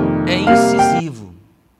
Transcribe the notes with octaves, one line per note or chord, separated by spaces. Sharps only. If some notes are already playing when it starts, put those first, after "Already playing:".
Already playing: F2 C3 D#3 G3 A#3
C3 G3 A#3 F5
G5